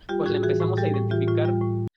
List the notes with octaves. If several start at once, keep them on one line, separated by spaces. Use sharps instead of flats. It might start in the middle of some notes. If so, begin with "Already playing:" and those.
G3 F4 G4
A2 F#4 G#4
E3 F#4 G#4
A2
G3 G4 A4
A2
E3 F4 G4
A2 F4
G3 F4
A2